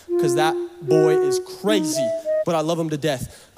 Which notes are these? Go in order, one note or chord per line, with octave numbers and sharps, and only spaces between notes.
F4
F#4
D#4
E5
D#5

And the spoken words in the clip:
because that boy is crazy, but I love him to death.